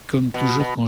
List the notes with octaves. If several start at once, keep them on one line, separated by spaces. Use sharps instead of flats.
B2
B2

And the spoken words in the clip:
comme toujours quand